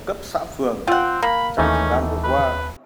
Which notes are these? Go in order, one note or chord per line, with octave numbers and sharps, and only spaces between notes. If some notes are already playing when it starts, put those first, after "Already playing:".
C4 F4 F#5 G5
A#3 B5
D#2 E3 A3 C#4 D#4 A5
B4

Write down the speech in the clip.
cấp xã phường trong thời gian vừa qua